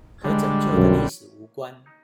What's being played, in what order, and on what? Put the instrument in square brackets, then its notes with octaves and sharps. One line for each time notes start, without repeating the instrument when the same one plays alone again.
[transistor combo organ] D3 G3 [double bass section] G#3
[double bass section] B1 [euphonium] F#2